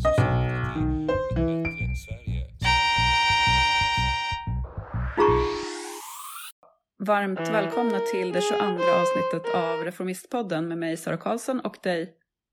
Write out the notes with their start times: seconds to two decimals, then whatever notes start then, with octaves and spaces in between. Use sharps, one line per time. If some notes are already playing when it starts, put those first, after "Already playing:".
0.05 D#5
0.18 B1
0.75 D#3
1.09 C5
1.36 E3
1.65 D7
2.63 G5 A#5
5.17 D#4 F4 G#4 A#5 C#6
7.36 E3
7.74 A#4
8.33 G#4
8.79 C5
9.45 A#4